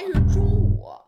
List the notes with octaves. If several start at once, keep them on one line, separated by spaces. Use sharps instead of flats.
D#1 G2